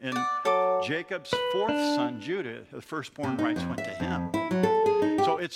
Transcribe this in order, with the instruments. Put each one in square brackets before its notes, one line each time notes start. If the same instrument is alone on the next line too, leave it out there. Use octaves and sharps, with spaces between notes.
[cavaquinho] D5 F#5
[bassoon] F#3 [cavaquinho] A4 D6
[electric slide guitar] B4
D4
[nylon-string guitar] C3
D#4
F2
E5
F2
E4
F#3
A4
G#4
D#4
G4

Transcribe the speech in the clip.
in Jacob's fourth son, Judah, the firstborn rights went to him. So it's